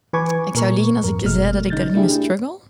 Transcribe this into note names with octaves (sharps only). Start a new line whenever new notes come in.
E3 B4 G#5 C#6 D6 G#6
A#2 A#4 C#6
F2 G#2 A#4
G1 B2 G#3 A3 F6
C#3 D#4 G6 A6
A3 D4 E4 G4 G#4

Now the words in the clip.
Ik zou liegen als ik zei dat ik daar niet mee struggle.